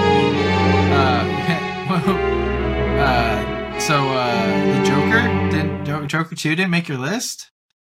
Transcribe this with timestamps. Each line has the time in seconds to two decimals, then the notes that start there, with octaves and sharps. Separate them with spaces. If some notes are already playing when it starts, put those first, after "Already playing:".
Already playing: F#2 D3 F3 G#3 G#4 A#4
0.36 G4 A4
0.92 F#4 G#4
2.03 C2 B2 G#3 F4 G4
2.59 E4 F#4
3.71 F#4 G#4
4.26 F#2 D3 G3 G4 A4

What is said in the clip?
I mean, uh, well, uh, so uh, the Joker didn't Joker two didn't make your list.